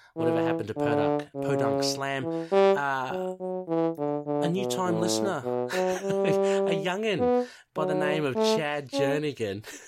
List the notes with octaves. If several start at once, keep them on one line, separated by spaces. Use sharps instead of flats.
E3
D3
C#3
E3
G3
F#3
F#3
E3
D3
D3
B2
A2
B2
F#3
G3
B3
F#3
A3
C#4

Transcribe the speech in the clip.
whatever happened to Podunk, Podunk Slam. Uh, a new time listener, a youngin by the name of Chad Jernigan.